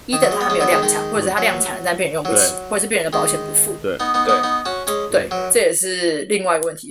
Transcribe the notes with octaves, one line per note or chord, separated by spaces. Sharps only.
D#3
F#3
G#3
B3
G#3 C#4
F#3 B3
D#3 G#3
D#3 G#3
F#3
F#3
D#3 G#3
B3 D#4
B3 D#4
B3 D#4
B3 D#4
C#4 F#4
G#3 C#4
F#3